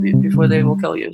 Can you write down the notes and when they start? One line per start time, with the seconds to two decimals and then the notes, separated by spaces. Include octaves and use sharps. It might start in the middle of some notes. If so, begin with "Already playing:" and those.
Already playing: G3
0.13 C3
0.34 C#3
0.42 C3
0.49 A#2
0.57 C3